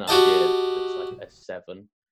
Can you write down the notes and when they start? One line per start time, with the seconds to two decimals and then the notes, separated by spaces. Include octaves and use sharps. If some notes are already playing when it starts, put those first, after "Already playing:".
0.08 F#4 G4 D#5 A5